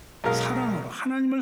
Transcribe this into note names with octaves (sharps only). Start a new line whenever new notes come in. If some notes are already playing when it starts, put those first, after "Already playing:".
B1 G#3 A#4 F5